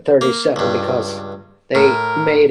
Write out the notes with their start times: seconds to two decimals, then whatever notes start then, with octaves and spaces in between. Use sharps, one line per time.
0.21 A#3
0.56 C#2 G2
1.75 A2 A#4